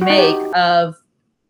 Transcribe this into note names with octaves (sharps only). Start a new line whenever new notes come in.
F#4
D#4
G4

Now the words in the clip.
make. Of